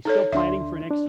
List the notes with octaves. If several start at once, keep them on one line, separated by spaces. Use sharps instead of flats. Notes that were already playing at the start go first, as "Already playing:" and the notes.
D#4 A4 C#5
D2 D4 E5 C6
D4